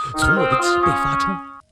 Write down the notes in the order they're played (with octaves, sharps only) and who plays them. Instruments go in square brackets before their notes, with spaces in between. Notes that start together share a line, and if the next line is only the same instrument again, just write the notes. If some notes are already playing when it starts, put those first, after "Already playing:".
Already playing: [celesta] D#6
[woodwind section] D#3
[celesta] F6
[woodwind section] C4
[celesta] D#6
[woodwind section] F4
[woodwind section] C#4 [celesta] D#6